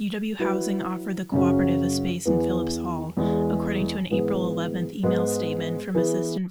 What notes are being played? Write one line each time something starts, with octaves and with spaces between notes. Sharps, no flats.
F#3 E4 B4
F#2 C#3 F#3 C#4 F#4
E2 E3 B3
E2 E3 G#3
G#2 E3 B3 G#4 B4
G#2 G#3 B3 G#4
E3 B3 E4 G#4 B4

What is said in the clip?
UW Housing offered the cooperative a space in Phillips Hall, according to an April 11th email statement from Assistant